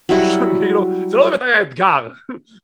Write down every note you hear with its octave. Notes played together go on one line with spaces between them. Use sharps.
F#3 G3 E4 F#4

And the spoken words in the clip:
כאילו, זה לא באמת היה אתגר.